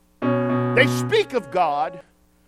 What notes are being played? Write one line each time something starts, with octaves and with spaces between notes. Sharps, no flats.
B2 C#4
B2
B2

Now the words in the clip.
They speak of God,